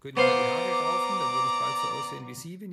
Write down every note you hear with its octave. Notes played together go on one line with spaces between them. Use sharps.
B3 C5 D5 F5 A#5 D6